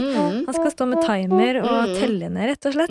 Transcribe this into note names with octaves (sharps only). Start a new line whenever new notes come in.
D4
E4
E4
F#4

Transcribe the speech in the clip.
Mm. Han skal stå med timer og Mm. telle ned, rett og slett.